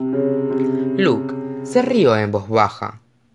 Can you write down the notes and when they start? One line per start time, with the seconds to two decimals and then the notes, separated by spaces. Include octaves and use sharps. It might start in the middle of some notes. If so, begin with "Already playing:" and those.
Already playing: C3
0.13 C#3
0.50 C3